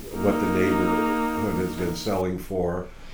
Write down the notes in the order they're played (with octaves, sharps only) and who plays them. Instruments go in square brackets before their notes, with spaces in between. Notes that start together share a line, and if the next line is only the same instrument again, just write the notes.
[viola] A#3 D#4